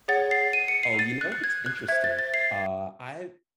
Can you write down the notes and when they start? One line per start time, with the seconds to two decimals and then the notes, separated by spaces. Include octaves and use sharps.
0.08 G#4 C#5 F#5 A6
0.31 C7
0.53 D#7
0.68 C#7
0.83 C7
0.99 A6
1.21 F#6
1.32 F#6
1.44 G#6
1.66 F#6
1.88 C5 E5 G#6
2.04 A6
2.19 A6
2.34 C7